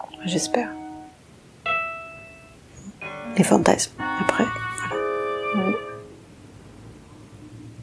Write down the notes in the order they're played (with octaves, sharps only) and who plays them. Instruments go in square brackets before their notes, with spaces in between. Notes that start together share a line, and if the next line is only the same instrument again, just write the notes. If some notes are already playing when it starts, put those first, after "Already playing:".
[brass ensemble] D#4 F#5
[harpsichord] E5
[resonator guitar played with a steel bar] D3 F#3 G3 [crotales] D#7
[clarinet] A#3
[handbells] C4 D#4 F#5 [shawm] F#4
[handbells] D6
[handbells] E4 G#4 C5 [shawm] D5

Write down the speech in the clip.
j'espère. Les fantasmes, après, voilà. Mm.